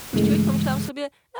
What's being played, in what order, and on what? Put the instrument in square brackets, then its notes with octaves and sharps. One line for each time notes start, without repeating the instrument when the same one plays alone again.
[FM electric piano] G2 C#3 E3 G#3 A3